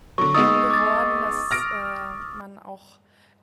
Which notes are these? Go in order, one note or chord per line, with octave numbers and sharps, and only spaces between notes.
D3 F#3 C#6
G#3 B3 D#4 D#6 E6 A6
D6 A6
F6 A#6 D7